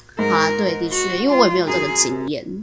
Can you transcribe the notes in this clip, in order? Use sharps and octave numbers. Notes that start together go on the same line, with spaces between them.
G#2 A#4
F#4
F4
F#2 G#4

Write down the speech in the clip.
好啊，对，的确，因为我也没有这个经验。